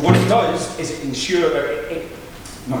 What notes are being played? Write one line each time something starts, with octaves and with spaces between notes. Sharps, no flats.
A#2 F#3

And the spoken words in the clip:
what it does is it ensures, it, it, not